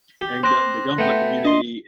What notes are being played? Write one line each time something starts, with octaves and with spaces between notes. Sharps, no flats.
G4
C4 C6 D6 F#6 A#6
A3 B3 G5
D4 D#5 C6